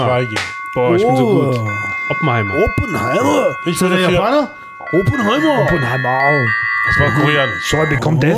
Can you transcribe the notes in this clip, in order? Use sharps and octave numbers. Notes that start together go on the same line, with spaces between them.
C#6 F#6 C7
C#6 F#6
C#6 F#6 C7
C#6 F#6
C#6 F6
C#6 F6
C#6 F6 B6
G#6
A6
C#6 F6 A#6
B6
D6 G6 A#6
G#6
D6 G6 G#6
C7